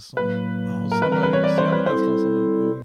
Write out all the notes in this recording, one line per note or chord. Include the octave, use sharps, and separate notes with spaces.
A2 F#3 A#3 B4
A#4
E3 G3 C4 B4
A#4
B4
C#5
D5
C5
B4
G3 C4 E4 A4 C5